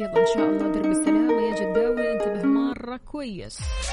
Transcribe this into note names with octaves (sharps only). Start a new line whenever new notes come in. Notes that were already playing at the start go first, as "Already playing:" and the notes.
Already playing: E5
A#4
D#4
D#4
D#4
D#4
A#4
D#5
A#4
D#5
G#4
C#4